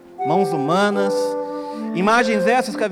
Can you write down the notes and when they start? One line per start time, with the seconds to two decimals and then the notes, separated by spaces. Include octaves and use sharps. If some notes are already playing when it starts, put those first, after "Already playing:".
0.19 G4 F#5
0.50 G5
0.93 D4 B4
1.72 A3
2.16 C5
2.69 D4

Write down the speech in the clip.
mãos humanas, imagens essas que às